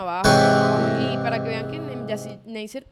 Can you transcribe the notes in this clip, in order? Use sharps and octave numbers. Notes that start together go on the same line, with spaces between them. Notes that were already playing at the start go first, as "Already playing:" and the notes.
G#2 C3 E3 B4 C#5 G5